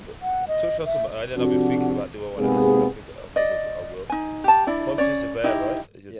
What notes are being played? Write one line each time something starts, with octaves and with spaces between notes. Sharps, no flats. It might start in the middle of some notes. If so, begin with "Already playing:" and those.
F#5
D#5
E5
F2 C3 D4 F#4
G#2 C3 A#3 B3 G#4
D5 D#5
D#4 G#5
G4 A5
D4 E4 D5
C#4 C#5 D5
D#4 E4 G4 D#5